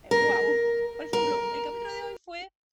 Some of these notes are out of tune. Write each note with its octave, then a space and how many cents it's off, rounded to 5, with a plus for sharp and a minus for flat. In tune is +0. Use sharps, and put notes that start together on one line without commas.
A#4 +10
A#4 +15